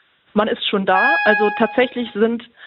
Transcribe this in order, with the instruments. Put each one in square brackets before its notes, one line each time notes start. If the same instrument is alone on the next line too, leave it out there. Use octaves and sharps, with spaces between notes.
[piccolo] G#5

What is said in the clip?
man ist schon da. Also tatsächlich sind